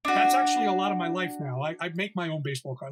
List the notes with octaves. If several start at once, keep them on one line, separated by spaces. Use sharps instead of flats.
D4 F#4